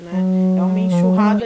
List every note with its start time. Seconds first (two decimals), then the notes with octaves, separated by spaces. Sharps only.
0.12 F#3
0.92 F3
1.03 F#3
1.18 G#3